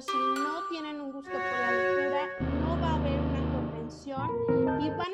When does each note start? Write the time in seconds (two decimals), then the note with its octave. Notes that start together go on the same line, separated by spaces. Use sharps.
0.08 G4
0.36 F#6
1.28 F#4 C#5
2.40 D#2 C3
4.17 F2 A#2 B5
4.29 A#4
4.48 F2 A2 D#3 C4 A#4
4.65 D2 D#5 A5 G6
4.84 G#2 A4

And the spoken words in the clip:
si no tienen un gusto por la lectura, no va a haber una comprensión y van